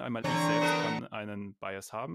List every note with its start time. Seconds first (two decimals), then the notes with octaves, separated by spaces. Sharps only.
0.24 D3 E3 C4 D4 C#5 A#5 C#6
0.61 B3 A4 A#4